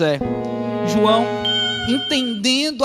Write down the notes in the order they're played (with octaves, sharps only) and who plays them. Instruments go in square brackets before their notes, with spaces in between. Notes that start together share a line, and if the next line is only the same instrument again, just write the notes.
[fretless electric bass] A#2 B3 [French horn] G#3 [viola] G#4
[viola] G#4 F#5
[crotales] G7